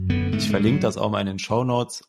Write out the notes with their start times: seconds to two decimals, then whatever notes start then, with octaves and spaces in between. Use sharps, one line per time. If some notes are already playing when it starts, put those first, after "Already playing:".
Already playing: F#2
0.10 D3 B3
0.32 G#2 A3
0.50 G#3
0.56 G#2
0.67 F#3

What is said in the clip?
Ich verlinke das auch mal in den Show Notes.